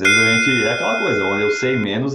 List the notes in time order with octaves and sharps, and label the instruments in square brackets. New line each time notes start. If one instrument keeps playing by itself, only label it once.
[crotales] F6 F#6 C7 D#7